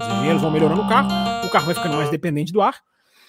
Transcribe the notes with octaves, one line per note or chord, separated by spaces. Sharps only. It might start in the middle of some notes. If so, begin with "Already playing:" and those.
Already playing: A#3
G3
C2
C2
C2
C2
C2
F4
A#3
A#4
A#4
A#3
D3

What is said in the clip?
Os engenheiros vão melhorando o carro, o carro vai ficando mais dependente do ar.